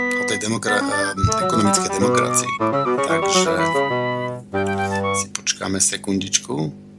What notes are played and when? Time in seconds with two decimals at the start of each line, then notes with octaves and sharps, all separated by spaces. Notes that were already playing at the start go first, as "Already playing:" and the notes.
Already playing: B3 B6
0.67 B3 A6
0.80 C#4
0.92 D4 A6
1.04 G6
1.17 E6
1.28 A3
1.41 F#3
1.52 E3
1.65 G3
1.76 F#3
1.89 G3
2.00 B2
2.13 D6
2.29 D6
2.45 C#6
2.60 A2 D6
2.72 C#3 E6
2.85 B2 D6
2.97 C#3 C#6
3.09 E3 C#6
3.22 G3
3.34 F#3
3.45 E3
3.57 E3 B5
3.74 C#3
3.90 B2
4.54 G2 G5
4.67 G5
4.78 G5
4.91 A5
5.03 C#6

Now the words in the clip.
o tej demokra- ekonomickej demokracii. Takže si počkáme sekundičku.